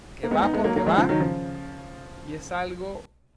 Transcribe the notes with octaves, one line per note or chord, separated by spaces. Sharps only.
A#3
G#3 B3
B3 D#4
G#3 B3
F#3 A#3
F#3 A#3
F3 G#3
C#3 F3
D#3 F#3
C#3 F3